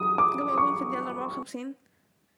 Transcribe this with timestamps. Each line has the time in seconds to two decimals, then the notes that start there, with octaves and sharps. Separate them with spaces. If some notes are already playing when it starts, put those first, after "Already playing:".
Already playing: F#3 D#6
0.18 D6
0.58 C#6